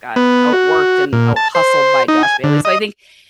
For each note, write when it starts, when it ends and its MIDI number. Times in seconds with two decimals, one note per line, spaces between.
0.16 0.53 59
0.53 1.05 66
1.13 1.33 46
1.36 1.48 81
1.55 2.03 72
2.08 2.23 63
2.23 2.37 80
2.44 2.61 50
2.65 2.78 75